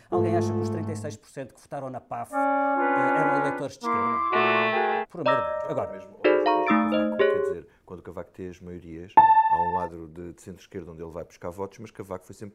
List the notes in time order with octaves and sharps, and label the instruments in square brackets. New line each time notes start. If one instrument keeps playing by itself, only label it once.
[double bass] G#2 A3 [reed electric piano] F4 A4
[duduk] C#4 [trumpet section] D5
[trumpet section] C4 D4 [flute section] F4 B4
[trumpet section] A#3 [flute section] E4 C6 D6
[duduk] A#2 [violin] A3 [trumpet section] F#4
[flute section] F#4 [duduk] G#4 [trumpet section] A#4 G5
[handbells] D5 D#5 A#5 D6 E6 A#6
D#4 F#4 G#4 A4 C5 D5
F5 A#5 C#6
A3 D#4 D#6 E6 A6 D7
C5 D#5
G4 G#4 C#5
[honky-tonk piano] A5